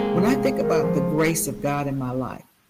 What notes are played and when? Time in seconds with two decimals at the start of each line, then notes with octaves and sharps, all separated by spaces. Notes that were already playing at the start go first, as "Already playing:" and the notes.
Already playing: G#3 A#3 C4
0.11 C3
0.58 D#3
0.82 F3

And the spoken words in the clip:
When I think about the grace of God in my life,